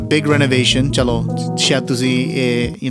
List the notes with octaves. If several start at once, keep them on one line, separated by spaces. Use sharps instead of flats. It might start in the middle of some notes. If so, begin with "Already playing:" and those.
Already playing: G#2 D#3 D#4
G#3
A#2
A#2
A#2
E4
E3
B3
F#3
F#3
B3
E3
F#4
D#4